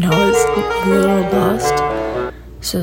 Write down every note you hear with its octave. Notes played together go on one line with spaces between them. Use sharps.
A#4
D3
G#4
A#4
C#4
G3
B2
D3
A2
B2